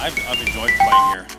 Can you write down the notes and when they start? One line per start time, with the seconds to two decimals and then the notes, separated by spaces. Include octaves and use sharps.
0.17 C#7
0.34 F7
0.47 D7
0.68 B6
0.80 G5
0.92 C6